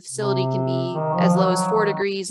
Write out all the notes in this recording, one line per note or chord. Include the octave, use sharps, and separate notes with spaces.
C3
D#3
F3
F#3
D#3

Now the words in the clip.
facility can be as low as four degrees